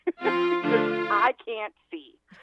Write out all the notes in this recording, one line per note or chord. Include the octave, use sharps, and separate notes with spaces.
F3 C4 F4
D3 F3 A3 D4 F4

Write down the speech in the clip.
because I can't see.